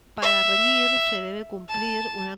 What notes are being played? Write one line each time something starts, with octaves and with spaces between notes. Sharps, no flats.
E5
A5